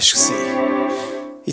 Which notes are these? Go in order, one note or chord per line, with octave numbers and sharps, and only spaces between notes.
C4 D4 E4 G4 C5 C#5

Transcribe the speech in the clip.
war. In